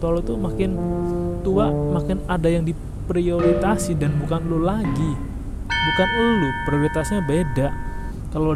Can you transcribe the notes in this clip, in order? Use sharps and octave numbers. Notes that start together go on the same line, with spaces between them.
A2
F3
D3
F2 D#3 G3 F4 B4 D5
D#3 F3
F2 G#2 C3 C#4
A#5 F#6 G6 A6 C#7 G7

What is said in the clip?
tua lu tuh makin tua makin ada yang diprioritasi dan bukan lu lagi. Bukan lu prioritasnya beda. Kalau